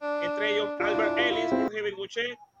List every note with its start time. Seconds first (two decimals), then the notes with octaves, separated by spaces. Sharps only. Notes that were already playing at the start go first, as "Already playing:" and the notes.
Already playing: D4
0.80 D4 F4
0.93 E4
1.05 F4
1.19 F4
1.31 E4 F4
1.52 C4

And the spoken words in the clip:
entre ellos Albert Ellis, Jorge Benguche